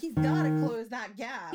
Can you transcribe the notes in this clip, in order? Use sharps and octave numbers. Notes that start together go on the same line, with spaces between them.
D#3